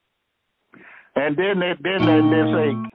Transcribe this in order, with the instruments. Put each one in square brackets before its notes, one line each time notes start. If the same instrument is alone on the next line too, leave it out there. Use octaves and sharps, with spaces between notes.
[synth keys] A#2 [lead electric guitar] A3 G5 [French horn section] A#3 D#4